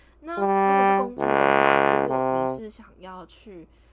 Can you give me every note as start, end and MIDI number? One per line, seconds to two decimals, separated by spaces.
0.38 1.04 55
1.18 2.07 37
2.09 2.54 48